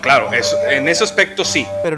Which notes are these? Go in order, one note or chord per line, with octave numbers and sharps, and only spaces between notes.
G2
G#2
G2
G2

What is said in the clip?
claro, en ese aspecto sí. Pero